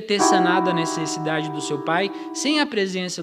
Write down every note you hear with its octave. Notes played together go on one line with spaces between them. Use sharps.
D#4 E4 F#4 G4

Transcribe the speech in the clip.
ter sanado a necessidade do seu pai sem a presença